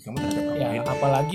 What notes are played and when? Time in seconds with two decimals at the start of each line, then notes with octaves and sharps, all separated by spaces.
0.16 D4
0.86 A4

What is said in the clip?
kamu terhadap orang ya lain apalagi